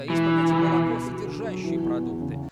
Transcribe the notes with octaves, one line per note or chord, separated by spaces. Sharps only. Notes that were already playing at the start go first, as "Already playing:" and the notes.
Already playing: B2
E3 G#3
D4
C#2
B2
B3
F#4
D3
F#3
E3
E2
E2
C#3